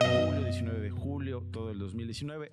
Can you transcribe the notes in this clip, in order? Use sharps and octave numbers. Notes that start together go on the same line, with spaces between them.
F#2 B2 D#5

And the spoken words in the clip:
de julio, 19 de julio, todo el 2019,